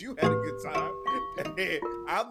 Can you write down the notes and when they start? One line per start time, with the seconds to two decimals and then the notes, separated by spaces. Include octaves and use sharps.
0.23 A1 G4 G#4 B4 C6
0.75 E4 G4 D#6
1.06 F5 C#6
1.45 D#4
1.82 F4 A#4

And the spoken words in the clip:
you had a good time. I'll